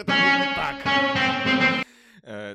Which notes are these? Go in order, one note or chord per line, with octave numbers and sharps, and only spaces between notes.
C#4
C#4
C4
C4
C4